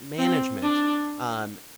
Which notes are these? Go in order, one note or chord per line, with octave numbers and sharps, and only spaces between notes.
C4
D4